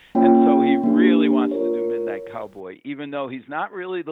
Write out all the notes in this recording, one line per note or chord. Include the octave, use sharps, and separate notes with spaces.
A#3 C#4 F4 C#5 G5
A#3 D4 G4
F4 A#4 C#5